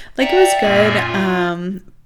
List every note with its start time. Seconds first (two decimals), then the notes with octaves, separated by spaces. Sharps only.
0.20 D5 E5 F#5 G5 A5 A#5
0.63 F#2 A#2 A#3 D5 E5 G#5
0.97 F4